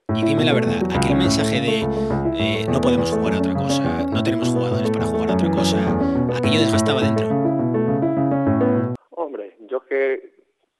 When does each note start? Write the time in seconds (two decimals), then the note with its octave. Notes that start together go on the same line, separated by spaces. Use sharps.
0.09 A2
0.22 E4
0.38 B2
0.51 A3
0.67 E2
0.81 F#3
0.94 C#2
1.10 C#4
1.24 A2
1.38 A3
1.53 C#3
1.68 A3
1.81 C#2
1.97 A3
2.10 C#2
2.25 E4
2.39 A2
2.54 A3
2.68 E2
2.83 B3
2.98 E2
3.12 A3
3.26 F#2
3.40 C#4
3.55 C#3
3.69 C#4
3.84 E2
3.99 C#4
4.12 A2
4.27 E4
4.42 B2
4.56 B3
4.71 A2
4.85 A3
4.99 E2
5.14 A3
5.29 F#2
5.43 E3
5.57 F#2
5.72 A3
5.87 E2
6.01 C#4
6.15 B2
6.29 B3
6.44 A2
6.59 E4
6.73 A2
6.87 A3
7.02 A2
7.16 A3
7.30 C#3
7.45 E4
7.59 B2
7.74 A3
7.88 C#3
8.02 E4
8.17 C#3
8.31 C#4
8.46 A2
8.61 B3
8.75 B2